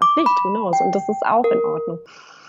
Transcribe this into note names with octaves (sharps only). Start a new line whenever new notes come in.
D6
B5
G5
A#4